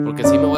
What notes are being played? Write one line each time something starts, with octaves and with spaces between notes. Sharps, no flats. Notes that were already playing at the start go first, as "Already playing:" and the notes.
Already playing: D3
F#2 D5